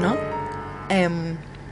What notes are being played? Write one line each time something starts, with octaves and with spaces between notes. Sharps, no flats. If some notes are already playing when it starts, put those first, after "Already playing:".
Already playing: F#2 D3 G#3
D#5
A#5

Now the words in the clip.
¿no? Em,